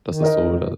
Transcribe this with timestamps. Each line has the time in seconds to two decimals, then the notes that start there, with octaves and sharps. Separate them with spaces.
0.08 D#3
0.22 D#4 A#4 D#5
0.36 F2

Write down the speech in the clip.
Das ist so